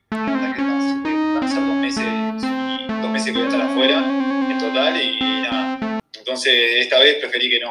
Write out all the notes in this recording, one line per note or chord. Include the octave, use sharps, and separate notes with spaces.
A3
C#4
C4
C#4
D#4
C4
C#4
A3
C4
A3
C4
C#4
C4
C#4
C4
C#4
C4
C#4
C4
C#4
C4
C4
C4
A3